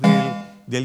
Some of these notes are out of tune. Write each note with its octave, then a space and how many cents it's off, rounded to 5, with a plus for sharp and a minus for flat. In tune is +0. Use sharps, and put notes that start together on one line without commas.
E3 +0 G#3 -40 F5 +0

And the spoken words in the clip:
del, del